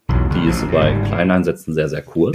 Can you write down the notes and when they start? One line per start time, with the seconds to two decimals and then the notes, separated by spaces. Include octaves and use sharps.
0.09 B1 E2 F#3
0.30 C#2 D3
0.46 A1 F3
0.68 E2 C3
0.81 G1 G#2 C#3 G3
1.10 A2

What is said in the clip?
Die ist bei kleinen Einsätzen sehr, sehr kurz.